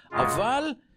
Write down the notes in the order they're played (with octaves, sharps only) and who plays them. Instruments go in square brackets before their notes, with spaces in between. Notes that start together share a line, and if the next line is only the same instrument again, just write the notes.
[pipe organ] F#2 C#3 G#3 F4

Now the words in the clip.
אבל